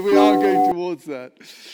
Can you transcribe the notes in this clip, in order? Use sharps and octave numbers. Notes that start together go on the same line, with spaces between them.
D4 G4 B4 F#5
F#5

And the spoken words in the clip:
We are going towards that.